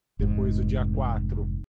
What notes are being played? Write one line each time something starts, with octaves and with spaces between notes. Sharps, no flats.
F1 G#2